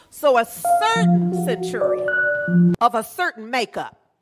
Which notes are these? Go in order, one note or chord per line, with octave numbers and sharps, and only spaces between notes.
F5
F3
F#4
D5
F#6
F3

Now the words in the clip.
So a certain centurion of a certain makeup.